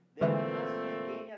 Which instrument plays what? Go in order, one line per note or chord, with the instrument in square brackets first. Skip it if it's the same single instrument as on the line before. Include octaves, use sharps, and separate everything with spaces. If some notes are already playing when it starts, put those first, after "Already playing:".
[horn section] A#2 A3 C4 [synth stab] D3 E3 G#3 [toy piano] B4 E5